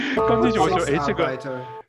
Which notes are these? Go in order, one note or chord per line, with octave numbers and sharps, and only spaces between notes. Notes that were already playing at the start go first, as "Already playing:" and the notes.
C2 B2 A3 D#6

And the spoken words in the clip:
刚进去我就哎这个。